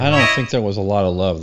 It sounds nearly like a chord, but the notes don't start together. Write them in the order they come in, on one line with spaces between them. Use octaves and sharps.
C#5 E4 D#5